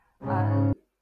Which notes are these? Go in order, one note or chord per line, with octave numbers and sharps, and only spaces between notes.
G#2 C#3